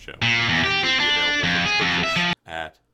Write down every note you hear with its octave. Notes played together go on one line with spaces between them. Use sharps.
A#2
E2
G4
C4
D4
F2
G#4
F2
E5
F3